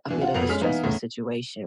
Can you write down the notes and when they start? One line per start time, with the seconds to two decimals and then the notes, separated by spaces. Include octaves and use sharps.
0.08 B2 E3 D4
0.21 F4 F#5
0.34 F2 A#2 B3 A#4 F7
0.49 G#3 C#4 F6 B6
0.61 E3 A#3 B3 D#4
0.83 E2 A2 C#3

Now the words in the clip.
a bit of a stressful situation,